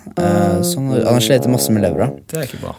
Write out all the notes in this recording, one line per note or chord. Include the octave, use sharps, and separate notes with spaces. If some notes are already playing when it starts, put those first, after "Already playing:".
F3
A2
C#2
C#2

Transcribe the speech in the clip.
Eh, så han, har- han slitt masse med levra. Det er ikke bra.